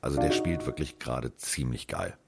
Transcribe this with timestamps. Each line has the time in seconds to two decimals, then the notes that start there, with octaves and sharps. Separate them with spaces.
0.17 D4 F4
0.29 D#4 F#4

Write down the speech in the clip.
Also der spielt wirklich gerade ziemlich geil.